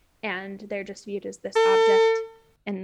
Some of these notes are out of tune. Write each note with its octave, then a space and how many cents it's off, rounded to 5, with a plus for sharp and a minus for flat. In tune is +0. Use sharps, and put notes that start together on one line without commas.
A4 +35